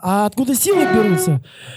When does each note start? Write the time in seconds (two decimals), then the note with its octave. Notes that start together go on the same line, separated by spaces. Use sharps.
0.74 F#4